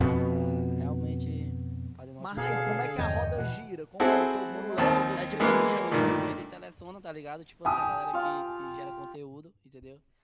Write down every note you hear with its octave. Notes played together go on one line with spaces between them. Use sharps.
F2 B2 B3
B2 G#4 A4 F5
E2 G2 D3 C#5 D#5 G5
B2 E3 F#5
C4 E4 F#4 G#4 A4
D#2 D#3 C4 A5
E3 G#3 A#3 B3
G2 A#2 D3 D#3 A3
G4 G#5 A5 D#6
F4 F5